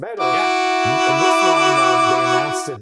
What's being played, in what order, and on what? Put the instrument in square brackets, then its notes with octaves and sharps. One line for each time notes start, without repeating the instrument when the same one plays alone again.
[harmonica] E4 F#4 D6